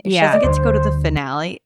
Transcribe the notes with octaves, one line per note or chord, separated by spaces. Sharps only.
D#5
D5
D2 D3 G3 C5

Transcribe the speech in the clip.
if she doesn't get to go to the finale